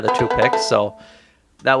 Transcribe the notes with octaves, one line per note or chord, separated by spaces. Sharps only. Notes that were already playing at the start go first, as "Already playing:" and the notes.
B3
A3
B3
B3
A3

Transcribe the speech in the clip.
the two picks. So that